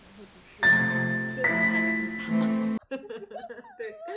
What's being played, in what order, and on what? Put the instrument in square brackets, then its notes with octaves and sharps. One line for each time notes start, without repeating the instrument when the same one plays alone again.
[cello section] C3 F3 A3 [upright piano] A6
[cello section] F3 A3 E4 [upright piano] B6
[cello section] E3 A3 C4